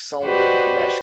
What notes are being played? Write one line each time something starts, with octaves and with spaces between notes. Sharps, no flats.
F#4 G4 B4 C5 D5 D#5